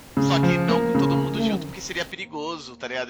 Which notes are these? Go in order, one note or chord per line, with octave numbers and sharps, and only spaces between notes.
C#3
F3
A#3
C#3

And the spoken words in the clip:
Só que não com todo mundo Hum. junto, porque seria perigoso, tá ligado?